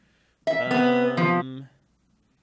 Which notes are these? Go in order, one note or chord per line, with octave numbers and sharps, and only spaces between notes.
E5
B3
F3